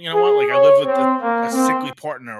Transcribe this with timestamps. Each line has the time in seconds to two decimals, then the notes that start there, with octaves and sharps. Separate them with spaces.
0.13 G#4
0.51 C#5
0.84 C4
1.21 A#3
1.52 C4